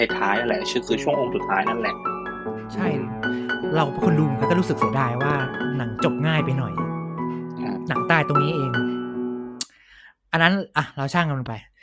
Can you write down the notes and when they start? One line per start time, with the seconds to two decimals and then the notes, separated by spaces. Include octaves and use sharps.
0.09 F#3 F#6
0.36 F#6
0.48 F#3
0.61 B5
0.88 C#3
1.13 B5
1.27 F#3
1.40 B5
1.66 F#3 C#6
1.86 D6
2.05 F#3 E6
2.26 G#6
2.46 A2
2.84 A2
3.23 B2 F#6
3.49 F#6
3.63 F#3
3.77 G#5
4.02 A2
4.41 A2 B5
4.81 A2 C#6
5.00 D6
5.21 F#3 G#6
5.40 F#6
5.54 G#6
5.59 B2 F#6
5.99 B2 E6
6.38 E3 D6
6.78 E3 C#6
7.18 B2 B5
7.57 B2
7.95 F#3 D6
8.35 F#3 E6
8.74 B2 F#6
9.14 B2